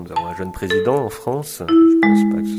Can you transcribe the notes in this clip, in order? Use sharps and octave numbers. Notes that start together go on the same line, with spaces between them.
A5
A4
E4
G#3